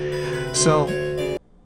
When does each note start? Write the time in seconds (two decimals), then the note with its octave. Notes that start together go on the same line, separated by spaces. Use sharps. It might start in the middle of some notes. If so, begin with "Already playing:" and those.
Already playing: D2
0.12 B4
0.23 C3
0.33 B4
0.47 B4
0.54 D2 C5
0.86 D2 C#5
1.18 C#3 D5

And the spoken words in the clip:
So,